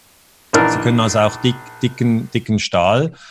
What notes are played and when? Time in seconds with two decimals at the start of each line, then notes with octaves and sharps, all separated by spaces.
0.53 A#1 E3 D4 D#4 A#4 F6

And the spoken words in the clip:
Sie können also auch dick, dicken, dicken Stahl